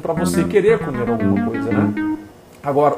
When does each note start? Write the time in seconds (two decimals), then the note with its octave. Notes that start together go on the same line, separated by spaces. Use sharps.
0.17 F2 F#3
0.34 G3
0.68 E3
0.81 E3
0.94 G#3
1.07 A#3
1.20 G2 A3
1.36 A#3
1.54 C#4
1.71 G#2 D4
1.97 D#4